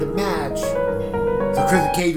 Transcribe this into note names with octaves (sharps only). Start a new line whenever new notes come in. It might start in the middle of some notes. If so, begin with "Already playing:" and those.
Already playing: G#1 G#4 A#4
E3
G#4
G#1
D#5
E3 C#5
B4
G2 A#4
G1 A#4
B4
G3 C#5
G5
G2
G#5